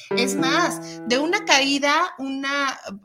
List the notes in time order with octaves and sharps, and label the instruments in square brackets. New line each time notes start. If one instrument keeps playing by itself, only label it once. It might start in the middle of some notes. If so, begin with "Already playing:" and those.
[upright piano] G3
E3